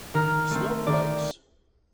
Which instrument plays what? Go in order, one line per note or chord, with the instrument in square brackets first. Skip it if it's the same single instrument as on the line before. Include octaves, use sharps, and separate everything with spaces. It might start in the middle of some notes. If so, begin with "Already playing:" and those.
[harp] D#3 A#4
A3 C4
D#3 D5